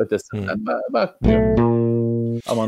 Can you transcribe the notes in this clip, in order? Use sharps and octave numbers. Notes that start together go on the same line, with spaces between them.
B1 A2 A3
A#2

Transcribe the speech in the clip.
ötesinden ba- bakmıyor. Ama